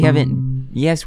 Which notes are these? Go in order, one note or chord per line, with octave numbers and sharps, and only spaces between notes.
C3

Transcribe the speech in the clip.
haven't. Yes,